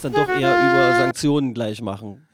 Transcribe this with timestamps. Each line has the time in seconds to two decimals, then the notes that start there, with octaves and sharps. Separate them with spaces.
0.13 G#4
0.27 F#4
0.42 F4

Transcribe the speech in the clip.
dann doch eher über Sanktionen gleich machen.